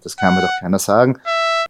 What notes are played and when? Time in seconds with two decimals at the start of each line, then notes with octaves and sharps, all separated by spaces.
0.19 F#5
1.27 E5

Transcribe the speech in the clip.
Das kann mir doch keiner sagen.